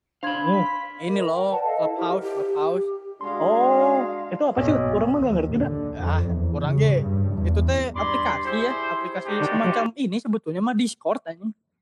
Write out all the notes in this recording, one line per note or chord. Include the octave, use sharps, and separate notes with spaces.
D4 C5 F5 B5 C6 G#6
B6
A#4 D#5
G5
B4 D5 F#5 A5
A4 D#5 F5
E4
G4 A#4 C5 E5
G4
G#3 D4 F#4 G#4 F5 C6
B1
D#2
D3
F2
E2
C#3
G2
E2
G2 D5 B5 C6
E4 G4 G#4 C5
D#3 G3 C4 D4 F#4 G4